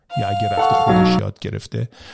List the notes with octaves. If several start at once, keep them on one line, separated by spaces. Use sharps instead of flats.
F5
A4 F#5 C#6
B1 F#3